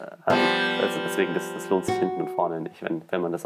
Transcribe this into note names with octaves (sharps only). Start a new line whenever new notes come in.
F3 G3 B3
F#4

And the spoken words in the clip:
ähm, also deswegen, das, das lohnt sich hinten und vorne nicht, wenn, wenn man das